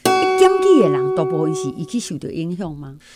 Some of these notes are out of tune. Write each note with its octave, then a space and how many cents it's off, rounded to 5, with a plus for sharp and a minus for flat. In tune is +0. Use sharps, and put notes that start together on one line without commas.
F#4 +25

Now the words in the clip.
检举的人大部分是伊去受到影响吗？